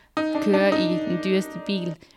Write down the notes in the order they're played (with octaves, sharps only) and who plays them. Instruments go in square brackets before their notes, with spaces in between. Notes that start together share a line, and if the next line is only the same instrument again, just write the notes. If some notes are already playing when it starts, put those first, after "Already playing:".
[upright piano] D#4
D4
D4
D#4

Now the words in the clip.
køre i den dyreste bil.